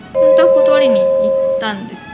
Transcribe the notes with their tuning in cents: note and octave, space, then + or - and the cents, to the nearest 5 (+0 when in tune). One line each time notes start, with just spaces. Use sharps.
C5 +40 D#5 -10 C6 -40